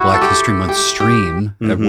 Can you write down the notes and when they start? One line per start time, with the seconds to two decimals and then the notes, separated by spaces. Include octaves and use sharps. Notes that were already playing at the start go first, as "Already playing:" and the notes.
Already playing: E4 F#4
0.14 A4
0.21 G4
0.69 G4
1.00 G4